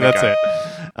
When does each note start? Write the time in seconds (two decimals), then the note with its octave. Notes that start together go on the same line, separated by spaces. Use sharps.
0.02 D#5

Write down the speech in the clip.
That's kind. it.